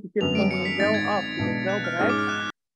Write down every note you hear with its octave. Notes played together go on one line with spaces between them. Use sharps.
F#2 D3 F#3 B3 F7
D7
C#7
B6
G#1 G#2 G#3 A6
G#6
B1 B2 G#3 D4
F#6
F6
G#2 G#3 C#4 G#4 C#5 F6
D6
F6
F#6